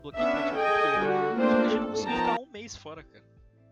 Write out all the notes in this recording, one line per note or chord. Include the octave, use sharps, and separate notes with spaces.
B3 C#4 D4 E5
G#4 A4 D#5 G5 G#5
D3 G3 F#4
A3 A#3 C4 D4 F4 C5
A4
D#3 F3 B3 G5 A5 A#5